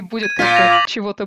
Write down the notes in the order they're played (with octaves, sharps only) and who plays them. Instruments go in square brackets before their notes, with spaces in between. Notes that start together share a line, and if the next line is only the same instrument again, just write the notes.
[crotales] G#6 D#7
[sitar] A#2 F4 [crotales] G6 A6 B6
[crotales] G#6 A#6 F7
D6 B6 F#7